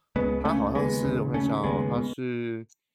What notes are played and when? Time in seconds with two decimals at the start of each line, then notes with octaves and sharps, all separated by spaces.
0.16 C#2 C#3 G#3 B3
0.45 C#2 C#3 A3 C#4
0.75 D#2 C#3 G#3 B3
1.05 D#2 C#3
1.34 D#2 C#3 A3 C#4
1.63 D#2 C#3 G#3 B3
1.95 B2